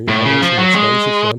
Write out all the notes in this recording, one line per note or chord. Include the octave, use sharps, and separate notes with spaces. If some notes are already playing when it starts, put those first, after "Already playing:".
A2
C#3
F3
F#3
G#3